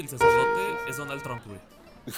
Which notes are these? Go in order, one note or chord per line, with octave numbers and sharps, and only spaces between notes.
A#4